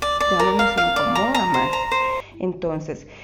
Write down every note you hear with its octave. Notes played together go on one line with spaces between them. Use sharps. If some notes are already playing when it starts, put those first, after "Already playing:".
D5
D5
A#4
F5
F5
D5
A#5
A#5
C5
A#5
C5